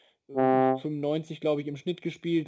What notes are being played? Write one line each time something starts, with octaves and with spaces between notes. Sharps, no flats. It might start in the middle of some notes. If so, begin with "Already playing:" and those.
C3